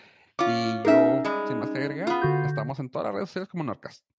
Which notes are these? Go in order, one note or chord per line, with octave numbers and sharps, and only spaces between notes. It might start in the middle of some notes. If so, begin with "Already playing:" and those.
C#4 F4 D6
C#4 D#4 G#4 A#4 E5
G3 G#3
B3 F4
D3 F#4 G6